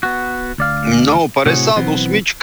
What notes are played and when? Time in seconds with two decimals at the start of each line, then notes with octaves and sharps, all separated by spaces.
0.03 B3 F#4
0.58 D2 D5 F5
1.46 A2 C3 F#4 G#4 C5 C#5
1.76 B1 E3 B3 C4